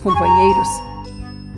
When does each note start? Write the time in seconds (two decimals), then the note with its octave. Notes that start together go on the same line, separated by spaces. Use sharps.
0.08 C#6
0.16 G#5
0.23 A#5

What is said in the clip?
companheiros.